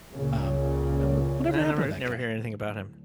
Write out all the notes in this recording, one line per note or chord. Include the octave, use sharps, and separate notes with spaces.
C#2 A#2 C#3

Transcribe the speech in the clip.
Um, I- whatever I happened never, never hear anything about him.